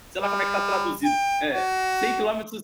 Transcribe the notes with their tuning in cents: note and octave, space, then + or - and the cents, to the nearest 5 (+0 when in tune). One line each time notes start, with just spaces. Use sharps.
G3 +35
G5 +25
F#4 +25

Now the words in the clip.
Sei lá como é que tá traduzido. É, 100 km